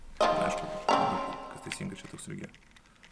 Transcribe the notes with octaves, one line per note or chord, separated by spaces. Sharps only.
D#3 F3 D#5
C4 C#4 A#5